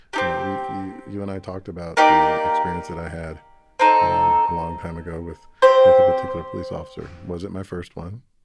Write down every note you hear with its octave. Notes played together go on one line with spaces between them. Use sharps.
C4 D#4 G4
A#3 D#4 G4 D5
C4 D#4 A4
C4 G4 C5